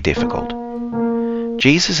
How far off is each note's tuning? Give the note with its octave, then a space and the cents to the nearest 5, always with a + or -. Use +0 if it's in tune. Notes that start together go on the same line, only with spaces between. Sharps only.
A#3 +35
A#3 -5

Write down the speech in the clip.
difficult. Jesus